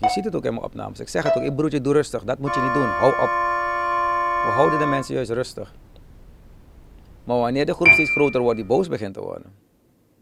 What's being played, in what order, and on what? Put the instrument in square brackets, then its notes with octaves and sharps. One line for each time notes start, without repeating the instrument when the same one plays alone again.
[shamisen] F#5
E5
[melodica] F4 D5 C#6
[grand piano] D7